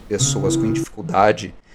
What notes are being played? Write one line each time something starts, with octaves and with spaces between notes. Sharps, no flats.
C#3
E3